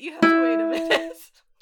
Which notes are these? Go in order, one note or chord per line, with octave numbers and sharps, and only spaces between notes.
E4